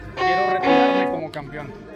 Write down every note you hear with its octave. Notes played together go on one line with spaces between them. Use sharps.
F#4
B3 C#4